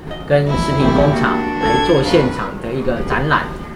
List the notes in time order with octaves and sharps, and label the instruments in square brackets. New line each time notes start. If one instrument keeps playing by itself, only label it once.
[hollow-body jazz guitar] D#5
[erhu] E4
[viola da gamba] G#2 F#3 G3 [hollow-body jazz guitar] C#3 C4 [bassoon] G4
[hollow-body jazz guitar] A#3 [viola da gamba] D4 F#4
[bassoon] A4 [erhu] G#6
[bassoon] C4 [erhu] B4 [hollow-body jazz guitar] F5